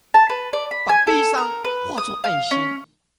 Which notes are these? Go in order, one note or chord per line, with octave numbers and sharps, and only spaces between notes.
A5
B4
D5
B5
G#5
A4
A#4
B4
D#6
F5
C#4